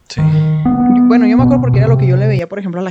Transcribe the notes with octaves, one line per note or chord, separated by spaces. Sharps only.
D#3
B3
B2
C3